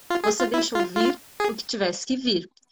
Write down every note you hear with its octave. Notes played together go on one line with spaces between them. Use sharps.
F4
G#4
F4
E4
F4
F4
G#4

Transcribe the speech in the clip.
Você deixou vir o que tivesse que vir.